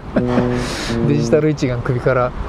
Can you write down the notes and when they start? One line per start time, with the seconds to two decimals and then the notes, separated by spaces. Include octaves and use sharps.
0.15 B2
0.89 A#2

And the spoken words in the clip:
デジタル一眼首から